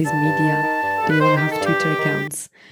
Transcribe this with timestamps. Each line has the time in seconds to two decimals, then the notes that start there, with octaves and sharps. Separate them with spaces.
0.05 G2 A5
0.25 G2
0.44 D#3
0.63 D#3
0.82 G2
0.98 G2 A4
1.10 B4
1.21 D#3 C5
1.36 D#3 G4
1.50 A4
1.60 G2
1.65 G4
1.79 G2
1.98 D#3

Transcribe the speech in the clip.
is media. They all have Twitter accounts.